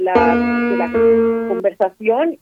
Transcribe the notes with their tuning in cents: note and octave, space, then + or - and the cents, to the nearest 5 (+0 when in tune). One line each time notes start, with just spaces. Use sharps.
A#3 +40
A#3 -35